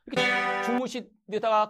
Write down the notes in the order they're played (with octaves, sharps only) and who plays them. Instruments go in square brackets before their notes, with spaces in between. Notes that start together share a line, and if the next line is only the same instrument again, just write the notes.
[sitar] G3 B3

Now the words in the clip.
이렇게 주무시다가